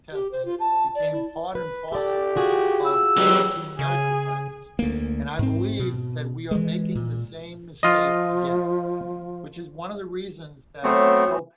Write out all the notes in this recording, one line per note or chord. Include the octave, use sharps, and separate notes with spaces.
G4
C5
F4
A5
D5
E4
B4
G4 A4 D5
F4 F#4 G#4
E6
B2 F#3 G4
C#3 G#4
D2 A#3
G#2 C4
B2
E3 G#3
A#2
F3 F4 D#5
F#3 A3 B3 C4 C#6